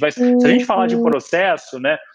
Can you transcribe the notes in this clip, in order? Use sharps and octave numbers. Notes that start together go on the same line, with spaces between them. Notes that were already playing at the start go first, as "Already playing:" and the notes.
B3
A#3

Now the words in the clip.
Mas se a gente falar de processo, né,